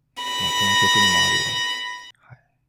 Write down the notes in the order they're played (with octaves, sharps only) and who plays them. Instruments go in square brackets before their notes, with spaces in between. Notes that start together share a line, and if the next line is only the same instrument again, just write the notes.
[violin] B5 A#6